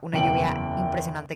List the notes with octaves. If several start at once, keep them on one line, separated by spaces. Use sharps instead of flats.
F#1 E2 E3 G5 D7 F#7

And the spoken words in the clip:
una lluvia impresionante,